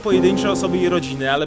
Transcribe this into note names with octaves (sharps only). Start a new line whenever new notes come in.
F#2 C#3 F3 G#3 B3 C4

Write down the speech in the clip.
pojedyncze osoby i rodziny, ale